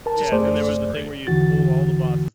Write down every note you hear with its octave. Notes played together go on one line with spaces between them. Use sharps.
A#4 A5
F#2 A3 G#4 C5 D5
E2 D3 E3 F#4 A6